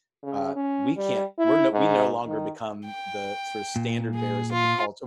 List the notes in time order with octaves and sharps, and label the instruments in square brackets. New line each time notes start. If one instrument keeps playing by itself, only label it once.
[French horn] C#3
C#4
G3
E4
G#2
D#3
[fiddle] G5
[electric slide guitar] A#2
[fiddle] G#4
F4